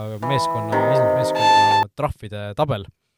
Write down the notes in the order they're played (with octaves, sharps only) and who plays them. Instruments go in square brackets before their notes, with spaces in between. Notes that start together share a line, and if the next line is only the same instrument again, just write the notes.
[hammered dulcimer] E3
C3 D#3
[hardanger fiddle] A5